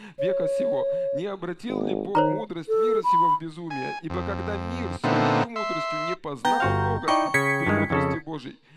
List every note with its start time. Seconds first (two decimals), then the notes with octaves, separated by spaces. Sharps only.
0.18 C#5
1.68 G#1
2.15 D#3 C5 C#5 A#5
2.69 A4
3.04 B5
3.70 G#5
4.10 F2
5.04 A#2 D3 A3 B3 C4 D#4
5.56 E5 C6
6.45 B3 G5 A#5 G6
6.60 G1 F#4 F5
7.08 D#4 E4 D5 G5 C#6
7.34 C#3 G#6 B6 C#7
7.66 G2 D#3 G#3
7.90 F2 C#3 A4